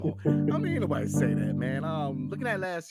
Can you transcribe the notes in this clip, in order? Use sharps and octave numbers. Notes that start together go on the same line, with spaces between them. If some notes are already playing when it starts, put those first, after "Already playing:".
Already playing: G2
D3 G3 A#3 D4
G2
D3 G3 A#3 D4